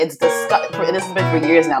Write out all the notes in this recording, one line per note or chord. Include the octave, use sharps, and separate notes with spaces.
A#3 C#5 G5
D#5
E3
G5 A#5
B2 E4 F#4
E4 F#5 G5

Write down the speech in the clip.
It's disgust. This has been for years now.